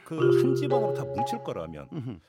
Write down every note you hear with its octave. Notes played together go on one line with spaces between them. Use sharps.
C3 F4 G4
G#4 C#5 G#5
G#5